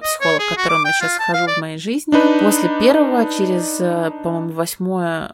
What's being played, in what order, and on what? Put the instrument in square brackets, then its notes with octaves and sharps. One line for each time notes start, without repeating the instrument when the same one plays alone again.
[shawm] D#5
C#5
G#4
F#4
D6
G5
F4
A5
F5
D5
[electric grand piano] D4 D#4 B4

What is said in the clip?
психолог, к которому я сейчас хожу в моей жизни. После первого, через, э, по-моему, восьмое,